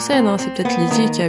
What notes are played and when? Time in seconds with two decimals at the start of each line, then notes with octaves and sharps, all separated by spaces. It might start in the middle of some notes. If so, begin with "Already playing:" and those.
Already playing: A#2 A3
0.13 C4
0.39 C4
0.65 A#3 B3
0.91 D#3 A#3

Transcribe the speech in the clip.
scène. Hein. C'est peut-être Lizzie qui a